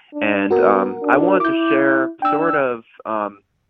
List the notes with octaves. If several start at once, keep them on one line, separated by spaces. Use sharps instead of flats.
D4
B3 F#4 A#4
D4
E4 D6 G6
D4 G5 E6